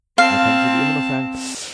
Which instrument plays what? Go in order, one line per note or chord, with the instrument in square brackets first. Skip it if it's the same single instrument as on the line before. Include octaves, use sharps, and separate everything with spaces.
[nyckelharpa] C4 A5 [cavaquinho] F5